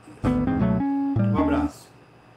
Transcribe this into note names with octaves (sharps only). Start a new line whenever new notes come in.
G#1 D2 D#3 B3
D1 E2 G#2 C4
C#2 B2 F#3 A3
C#4
A2 G3
D#2 C#4 D4